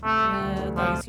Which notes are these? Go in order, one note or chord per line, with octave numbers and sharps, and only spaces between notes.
C3 A3
G3
D2
D2
C3 F3